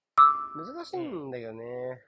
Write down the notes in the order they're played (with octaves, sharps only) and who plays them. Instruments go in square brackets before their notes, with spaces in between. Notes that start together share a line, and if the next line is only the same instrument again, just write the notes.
[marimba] D6 E6